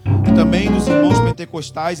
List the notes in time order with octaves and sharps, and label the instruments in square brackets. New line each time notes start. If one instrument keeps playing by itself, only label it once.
[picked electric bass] F1 G2 C3
[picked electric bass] B1 F#3 C#4 [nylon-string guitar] A2
[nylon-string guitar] B2 G#3 G#4
C4 D4
[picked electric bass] F1 A#1 A#2 [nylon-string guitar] A#3 A#4